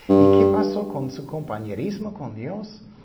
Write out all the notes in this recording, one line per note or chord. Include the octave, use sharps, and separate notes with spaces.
G2